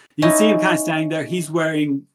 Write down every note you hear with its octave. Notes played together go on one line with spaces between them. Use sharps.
C#4 D#4 E4 D#5